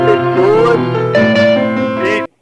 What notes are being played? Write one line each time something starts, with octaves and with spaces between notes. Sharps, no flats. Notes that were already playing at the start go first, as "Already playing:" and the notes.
Already playing: C3 C4 F4
C3
C4
E3
B2
A4
A2 D5
A2 D5
C4
C4
E4